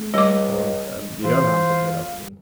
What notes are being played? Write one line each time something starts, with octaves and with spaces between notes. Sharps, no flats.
C#2 G3 D#5 D6
E3 F4 C5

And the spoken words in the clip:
Mhm. Und ähm, wir hören einfach nicht auf ihn.